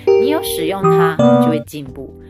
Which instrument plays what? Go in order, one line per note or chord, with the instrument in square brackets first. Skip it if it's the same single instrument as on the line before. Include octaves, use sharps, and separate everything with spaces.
[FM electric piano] G4 A#4
[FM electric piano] E3 D#6 [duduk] G4
[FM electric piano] C3 A#3 D5 [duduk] B3